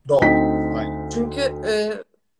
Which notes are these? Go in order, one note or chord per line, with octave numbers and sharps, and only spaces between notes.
D2 C4 D#4 B6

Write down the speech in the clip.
Doğru. Aynen. Çünkü e,